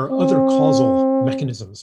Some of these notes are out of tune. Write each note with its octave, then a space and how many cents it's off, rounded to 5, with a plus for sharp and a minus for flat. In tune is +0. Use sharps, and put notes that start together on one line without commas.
C4 +30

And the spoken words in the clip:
are other causal mechanisms